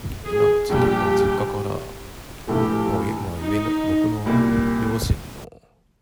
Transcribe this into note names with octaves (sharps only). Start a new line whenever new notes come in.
G#4
A#1 A#2 G3 G4
A#1 A2 E3 A3 G4
D#4
C2 A#2 G3 A#3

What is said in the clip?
今の自,、まあ、実家からまあ、まあ、上の、僕の両親の、